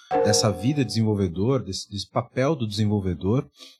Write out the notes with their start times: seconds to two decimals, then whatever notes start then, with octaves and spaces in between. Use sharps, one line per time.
0.11 D4 A#4 C5 F#5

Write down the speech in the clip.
dessa vida desenvolvedor, desse, desse papel do desenvolvedor,